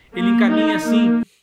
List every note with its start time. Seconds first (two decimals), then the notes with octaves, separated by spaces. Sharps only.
0.16 A#3
0.49 D#4
0.84 A#3